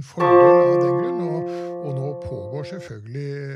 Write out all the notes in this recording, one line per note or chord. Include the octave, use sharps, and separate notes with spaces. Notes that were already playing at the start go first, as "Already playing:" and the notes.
F3 A5 C#6 D6